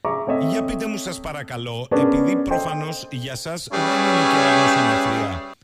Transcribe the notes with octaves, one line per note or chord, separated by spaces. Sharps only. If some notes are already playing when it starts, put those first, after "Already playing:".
G#4 E5 A#5 C#6 D6
A3 C4 C#5 D#5 E5
B3 C#4 D4 G#4 A#4 B4
A4 C5 D#5 G5
G3 C#4 G#4 B4 C#5 E5